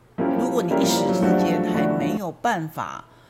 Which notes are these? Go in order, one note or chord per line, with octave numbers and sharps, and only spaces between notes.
F3 A#3 C#4 E4 G4 A#4
G3 A#3 C#4 E4 G4 A#4
F3
G3
F#3
F3 A3 D4 F#4
E3 A3 D4 F#4
F3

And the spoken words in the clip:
如果你一时之间还没有办法